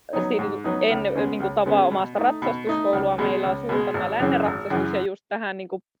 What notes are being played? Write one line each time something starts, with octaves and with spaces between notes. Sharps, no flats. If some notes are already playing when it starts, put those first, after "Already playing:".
F#3 B3 D#4
G#2
F#3 B3 D#4
C#2
C#3 G#3 B3
C#2
C#3 G#3 B3
B2
A3 D#4
B2
A3 D#4
C#2
B2 G#3
C#2
B2 G#3
G#1
F#2 C#3 E3
G#1
F#2 C#3 E3